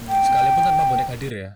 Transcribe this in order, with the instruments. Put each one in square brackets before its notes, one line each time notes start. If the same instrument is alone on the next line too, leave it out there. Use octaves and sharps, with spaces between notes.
[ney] G5